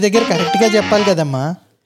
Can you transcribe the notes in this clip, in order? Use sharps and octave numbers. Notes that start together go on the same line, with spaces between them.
C4 C#4
A#4 E5
G5
F4
F#2
G#3 E4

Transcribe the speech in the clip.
దగ్గర కరెక్ట్గా చెప్పాలి కదమ్మా.